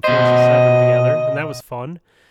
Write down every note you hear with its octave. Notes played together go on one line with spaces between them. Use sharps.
B2 C5 D#5